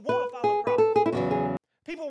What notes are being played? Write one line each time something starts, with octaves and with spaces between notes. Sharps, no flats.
B4
G#4
B4
A4
G#4
E4
E2 C#3 F#3 F#4
G#4